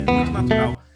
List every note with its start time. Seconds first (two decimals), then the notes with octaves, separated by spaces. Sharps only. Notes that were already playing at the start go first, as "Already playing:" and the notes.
Already playing: C#2
0.08 E2 B3
0.37 B2
0.51 A3